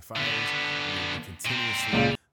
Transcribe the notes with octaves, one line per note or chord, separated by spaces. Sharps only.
D3 B3
A#2 C4
C#2 A#2 C#3 G3